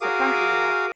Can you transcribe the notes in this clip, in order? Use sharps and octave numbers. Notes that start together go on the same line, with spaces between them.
F#4 G#4 A#4 F5 D6 D#6